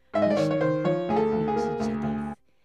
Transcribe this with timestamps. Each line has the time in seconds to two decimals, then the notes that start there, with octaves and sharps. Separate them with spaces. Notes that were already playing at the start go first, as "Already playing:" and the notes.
0.14 G#2 E5
0.22 D#5
0.30 D5
0.37 D#3 C#5
0.51 C#5
0.61 D#3 C5
0.84 F3 C#5
1.09 D2 G#4
1.16 A4
1.32 D2
1.48 G#4
1.56 A#3
1.80 D2
2.03 D2